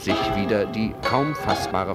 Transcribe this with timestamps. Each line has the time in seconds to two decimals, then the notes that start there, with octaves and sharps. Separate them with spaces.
0.08 C4 E4 G#4
1.03 B4 C#5
1.49 F5 F#5 G#5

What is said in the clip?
sich wieder die kaum fassbare